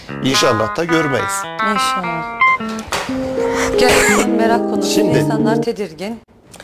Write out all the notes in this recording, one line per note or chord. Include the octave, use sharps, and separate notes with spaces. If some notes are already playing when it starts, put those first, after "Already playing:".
C#2
G#3
B3
G3
E3
A3
C4
A#3
C6
A3
C4
A#4
C4
G#4
G#3
E4
G4
D4
D#4
D3
A#3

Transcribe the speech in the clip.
İnşallah da görmeyiz. İnşallah. Gerçekten merak konusu. Şimdi- İnsanlar tedirgin.